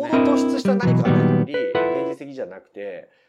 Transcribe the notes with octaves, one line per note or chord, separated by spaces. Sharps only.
C4 D4 E4 A#4 D#5
G3
B2 E3 F#3
A#2 D#3 F#3 G3 B3
B4
E4 F4 A4 B4 F#5